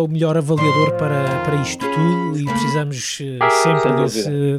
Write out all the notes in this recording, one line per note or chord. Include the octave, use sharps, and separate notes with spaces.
A2 F3 D4 C6
F4
F2 D#3
C#4 F4 G#4 B5
C#3 A3 A#3 B5
G4 G#4 A#4 E5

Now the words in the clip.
o melhor avaliador para, para isto tudo e precisamos eh, sempre desse,